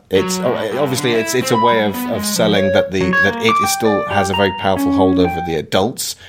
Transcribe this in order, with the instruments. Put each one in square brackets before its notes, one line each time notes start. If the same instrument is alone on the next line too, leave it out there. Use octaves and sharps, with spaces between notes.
[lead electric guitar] F#3
A2
G2
D3
E4
C4
B5
G3
B3
G#3
F3
C#5
[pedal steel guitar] F#3
C#5
A#3
D6
G5
D5
G4
A#5
C#4
G5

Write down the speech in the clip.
it's obviously it's it's a way of, of selling that the that it is still has a very powerful hold over the adults,